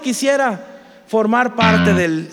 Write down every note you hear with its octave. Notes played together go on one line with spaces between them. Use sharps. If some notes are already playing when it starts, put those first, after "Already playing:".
F2